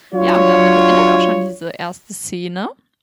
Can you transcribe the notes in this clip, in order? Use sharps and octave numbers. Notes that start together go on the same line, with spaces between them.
F#3 D4 F4 C#5